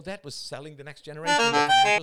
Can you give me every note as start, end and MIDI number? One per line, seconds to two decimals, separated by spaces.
1.26 1.38 62
1.38 1.47 58
1.53 1.63 50
1.69 1.83 79
1.84 1.95 56